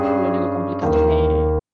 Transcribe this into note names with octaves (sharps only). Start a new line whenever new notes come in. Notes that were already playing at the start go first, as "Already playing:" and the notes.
Already playing: G2 G3 C#4 G#4
D#2 D#3 A#3